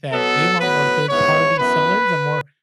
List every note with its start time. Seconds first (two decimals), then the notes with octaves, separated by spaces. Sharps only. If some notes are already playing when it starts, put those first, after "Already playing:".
0.11 B2 F#3 B3 A4
0.60 A2 F#3 B3 B4
1.08 G#2 E3 B3 C#5
1.58 F#2 E3 B3 B4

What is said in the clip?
that they want more third party sellers and more